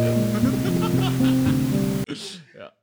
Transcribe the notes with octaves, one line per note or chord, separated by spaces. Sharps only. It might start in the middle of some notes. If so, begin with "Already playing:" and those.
Already playing: A#2 D#5
G#3
C2
F3
C3
C4
D2
G3